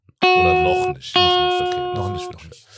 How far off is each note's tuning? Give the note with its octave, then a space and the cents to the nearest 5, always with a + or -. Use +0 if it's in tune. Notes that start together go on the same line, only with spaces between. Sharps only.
F#4 -15
F#4 -45